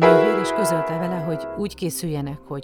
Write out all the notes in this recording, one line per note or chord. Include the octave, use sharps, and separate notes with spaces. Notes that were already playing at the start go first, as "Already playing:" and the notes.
E4 F#4 G#4 A#4 B4 E5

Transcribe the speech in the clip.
nővér, és közölte vele, hogy úgy készüljenek, hogy